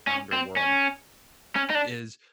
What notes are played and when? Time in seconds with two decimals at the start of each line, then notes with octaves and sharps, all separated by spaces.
0.07 C#4
0.33 C4
0.57 C#4
1.56 C#4
1.70 D#4
1.75 D4